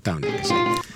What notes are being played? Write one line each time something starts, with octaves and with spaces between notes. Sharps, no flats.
G#4
G4
G4
F4
F4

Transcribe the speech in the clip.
Tämä on ehkä se